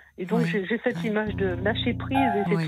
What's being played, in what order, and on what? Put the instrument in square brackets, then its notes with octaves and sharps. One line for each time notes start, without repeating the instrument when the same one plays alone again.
[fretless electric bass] A#1 F2
[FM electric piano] F5 G5 G#5